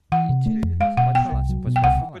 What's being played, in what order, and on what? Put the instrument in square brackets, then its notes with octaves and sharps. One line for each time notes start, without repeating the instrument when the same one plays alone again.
[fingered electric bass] E3 [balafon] F#5
[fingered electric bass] C3
A3
F2
[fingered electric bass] G#3 [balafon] F5
[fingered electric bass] B2 [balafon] F#5
[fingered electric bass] B3 [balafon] G5
[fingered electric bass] C2
F#3
B2
[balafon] G5
[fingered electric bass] C2 [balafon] F#5